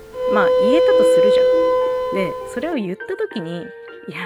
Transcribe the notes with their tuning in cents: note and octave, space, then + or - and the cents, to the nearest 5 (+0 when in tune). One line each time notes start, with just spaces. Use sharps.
B4 +45